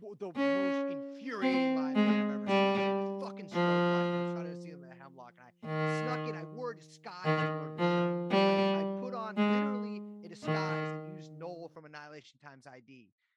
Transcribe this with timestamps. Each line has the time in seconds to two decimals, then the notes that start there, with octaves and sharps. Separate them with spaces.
0.36 C#4
1.42 C4
1.95 G#3
2.47 G3
3.53 F3
5.66 D#3
7.25 D#3
7.79 F3
8.31 G3
9.37 G#3
10.43 D#3